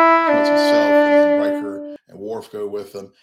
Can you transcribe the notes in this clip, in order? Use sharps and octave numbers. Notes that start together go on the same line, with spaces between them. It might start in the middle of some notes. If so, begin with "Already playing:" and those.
Already playing: E4
D4